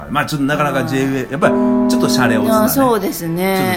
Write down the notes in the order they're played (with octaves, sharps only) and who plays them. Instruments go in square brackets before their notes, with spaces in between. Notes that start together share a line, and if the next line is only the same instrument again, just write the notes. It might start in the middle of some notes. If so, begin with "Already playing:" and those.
[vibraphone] G#3 B3 G4 D#5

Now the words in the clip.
まあちょっとなかなか J-WAVE やっぱり ちょっとシャレオツな、ね、あそうですね。